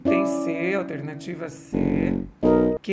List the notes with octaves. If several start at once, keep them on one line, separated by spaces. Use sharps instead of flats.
C#4 E4 D5
F#1
B1 A#4 D#5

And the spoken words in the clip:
tem C, alternativa C, Q